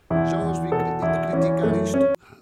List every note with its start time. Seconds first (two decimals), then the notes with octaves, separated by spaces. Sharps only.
0.10 E2 E4
0.41 E2
0.72 B2 A4
1.02 E2 E4
1.33 E3 C#4
1.63 F#2 A3
1.94 C#4